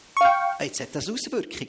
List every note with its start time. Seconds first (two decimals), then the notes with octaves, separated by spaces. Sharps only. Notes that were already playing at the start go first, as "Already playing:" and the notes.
0.17 C#6
0.21 F5
0.25 G5